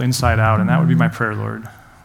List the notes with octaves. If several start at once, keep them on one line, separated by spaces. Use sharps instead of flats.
F2
A2
G#2
F#3
E3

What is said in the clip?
inside out. And that would be my prayer, Lord.